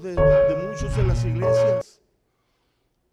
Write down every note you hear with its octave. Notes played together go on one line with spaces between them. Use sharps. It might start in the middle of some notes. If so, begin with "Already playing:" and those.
D3 C#5
C#3
B2
A#2
C#5